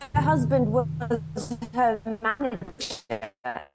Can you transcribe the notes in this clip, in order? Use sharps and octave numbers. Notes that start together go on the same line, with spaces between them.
F#2 C3 D#3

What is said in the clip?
husband was her manager.